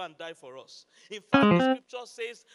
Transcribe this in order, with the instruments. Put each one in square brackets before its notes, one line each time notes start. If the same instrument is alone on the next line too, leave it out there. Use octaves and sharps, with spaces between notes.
[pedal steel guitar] C#4
G#3
F3
C4